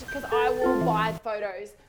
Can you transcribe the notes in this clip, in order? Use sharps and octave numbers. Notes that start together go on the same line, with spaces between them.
G6
A4
C4 F4 A4
E3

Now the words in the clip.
Because I will buy the photos.